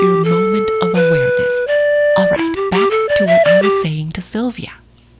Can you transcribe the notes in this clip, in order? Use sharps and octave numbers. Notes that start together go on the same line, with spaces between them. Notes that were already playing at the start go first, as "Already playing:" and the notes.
Already playing: G4
A4
B4
D5
E4
G4
G4
A4
D5
E5
D5
G4